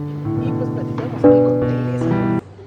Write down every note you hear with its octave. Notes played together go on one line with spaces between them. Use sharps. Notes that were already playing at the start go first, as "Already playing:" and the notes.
Already playing: D3
A2
B2
D3
B2 D4 B4 D5
B2
E3
G3
E3